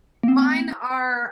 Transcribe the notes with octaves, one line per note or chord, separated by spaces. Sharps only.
A#3
C4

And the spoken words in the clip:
Mine are.